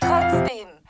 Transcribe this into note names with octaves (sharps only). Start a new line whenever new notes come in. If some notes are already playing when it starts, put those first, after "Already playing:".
F2 F#5
F5
C3 F3